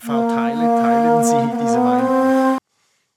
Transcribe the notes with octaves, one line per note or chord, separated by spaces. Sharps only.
A#3
A#3
B3
A#3
B3
C4